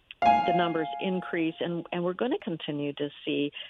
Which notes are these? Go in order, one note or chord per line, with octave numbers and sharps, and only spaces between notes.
F5 G#5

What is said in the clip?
the numbers increase, and, and we're going to continue to see